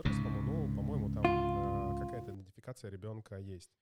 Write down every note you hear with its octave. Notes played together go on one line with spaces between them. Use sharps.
C#2 G#2 C3
F4